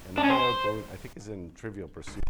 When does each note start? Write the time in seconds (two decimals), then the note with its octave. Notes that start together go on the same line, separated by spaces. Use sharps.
0.18 D4
0.24 C#4
0.30 C5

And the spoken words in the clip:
And the hyoid bone, I think, is in Trivial Pursuit.